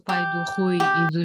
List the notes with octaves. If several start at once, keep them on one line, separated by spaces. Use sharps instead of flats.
G4
G4